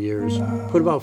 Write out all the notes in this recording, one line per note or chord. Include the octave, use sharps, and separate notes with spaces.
G#2 A#3
A#3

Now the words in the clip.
years. Put about